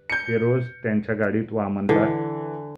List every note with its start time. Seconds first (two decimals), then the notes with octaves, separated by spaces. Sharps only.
0.10 G6 C#7
1.89 D3 E3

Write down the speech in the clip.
ते रोज त्यांच्या गाडीत वामनला